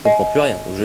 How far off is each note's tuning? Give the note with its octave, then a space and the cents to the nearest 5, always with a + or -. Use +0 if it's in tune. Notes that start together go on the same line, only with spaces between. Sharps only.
D#5 +20 G#5 +25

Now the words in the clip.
ne comprends plus rien, ou je